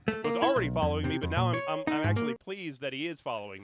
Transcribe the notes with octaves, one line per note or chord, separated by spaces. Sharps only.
A3
A#3
E4
B1
F2
C3
F2
A#2
C#5
D#4
G#2
A#3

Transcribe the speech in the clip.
was already following me, but now I'm, I'm I'm actually pleased that he is following